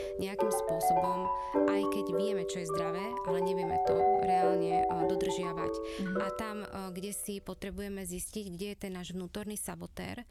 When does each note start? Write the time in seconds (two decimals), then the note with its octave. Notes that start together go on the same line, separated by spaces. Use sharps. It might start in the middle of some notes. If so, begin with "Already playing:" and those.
Already playing: G4 B4 D5
0.39 F#4 A4 C#5 A5
0.53 G5
0.67 E5
0.82 F#5
0.96 F#4 C#5 A5
1.04 B5
1.12 A5
1.25 B5
1.54 D4 G4 B4 D5 A5
1.83 C#6
2.12 G4 B4 D5
2.69 G4 D5 D6
2.84 G5
2.98 B5
3.13 B5
3.27 G4 C#5 A5
3.42 A5
3.63 G5
3.70 F#5
3.85 G4 B4 D5
3.99 F#5
4.14 G5
4.28 F#5
4.42 E4 G4 B4 D5
4.71 F#5
4.89 A5
5.00 E4 G4 C#5 G5
5.15 G5
5.29 A5
5.43 C#6
5.57 E4 A4 C#5 C#6
6.06 F#6
6.15 F#4 B4 D5 E6